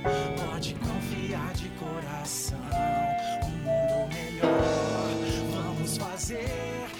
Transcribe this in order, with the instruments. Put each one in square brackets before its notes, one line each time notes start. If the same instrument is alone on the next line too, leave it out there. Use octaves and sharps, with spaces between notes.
[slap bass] D#1 G#1 [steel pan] G#4 C#5 F#5
[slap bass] F#1 A#3
[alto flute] F5
E5
[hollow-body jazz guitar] D#2 A2 D#3 E3 C4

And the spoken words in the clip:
Pode confiar de coração. Um mundo melhor vamos fazer